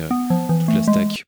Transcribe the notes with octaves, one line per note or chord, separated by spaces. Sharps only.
B3
F3
E3
A3
G#3